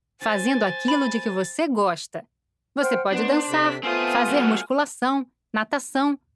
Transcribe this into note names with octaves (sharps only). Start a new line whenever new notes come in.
C5 G#5 A6
B5
C5 F#5 G5 F6
B3 D4 C5
C3 A4 B6
A3 B3 C4 F4 C5 G#5 D#6 F6
G3 F#4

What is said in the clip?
fazendo aquilo de que você gosta. Você pode dançar, fazer musculação, natação